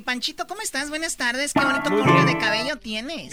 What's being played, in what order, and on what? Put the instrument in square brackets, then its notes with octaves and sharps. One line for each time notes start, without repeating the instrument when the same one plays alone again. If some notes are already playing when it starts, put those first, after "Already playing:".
[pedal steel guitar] D4 E5 G#5 C#6 F6
D4 E5
C#3 E3 A4 D5 C6
E5 A5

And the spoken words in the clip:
Panchito, ¿cómo estás? Buenas tardes. Qué bonito Muy corte bien. de cabello tienes.